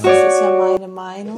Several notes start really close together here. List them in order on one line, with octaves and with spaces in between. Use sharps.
F#4 C#5 D5